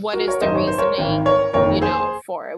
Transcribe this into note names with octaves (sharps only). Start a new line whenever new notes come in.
F#4 A#4
A#4 C#5
G#1 F#2 D#3 C5 D#5
C#5
C5
A#4 C#5
G#1 G#2 D#3
A#4 C#5
F#1 F2 D#3 A#4 C#5
G#4 C5